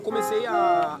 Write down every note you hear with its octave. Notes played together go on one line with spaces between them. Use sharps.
C4 G#4
F4 D#5 F5